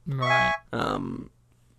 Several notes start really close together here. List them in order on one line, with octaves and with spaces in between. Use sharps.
C#6 E5 G#5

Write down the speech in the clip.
right. Um,